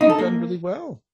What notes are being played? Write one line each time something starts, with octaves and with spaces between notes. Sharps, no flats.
D#4
A4
A#3